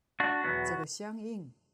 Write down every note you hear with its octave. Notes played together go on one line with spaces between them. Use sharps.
D4 F#4
E2 B2 F#3 B3